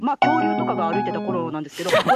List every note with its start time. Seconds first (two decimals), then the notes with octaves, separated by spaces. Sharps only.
0.22 B2 F#5
0.41 G#3
0.58 B2
0.75 G#3
0.93 B2 G#5
1.11 G#3
1.28 B2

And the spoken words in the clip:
まあ恐竜とかが歩いてた頃なんですけど、